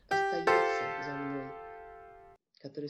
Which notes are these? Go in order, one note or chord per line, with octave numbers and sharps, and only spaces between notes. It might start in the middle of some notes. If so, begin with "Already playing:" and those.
G4
F4 G4 A4 C5